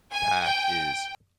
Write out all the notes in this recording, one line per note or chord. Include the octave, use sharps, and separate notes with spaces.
G#5
G5